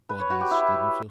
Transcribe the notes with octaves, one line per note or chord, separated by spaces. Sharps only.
B4
C#5
F#4
G4
E4